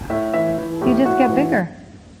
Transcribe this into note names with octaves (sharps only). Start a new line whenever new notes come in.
A2 E5
E3 E5
E3
A2 G4
A2 F#4
E3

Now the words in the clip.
You just get bigger.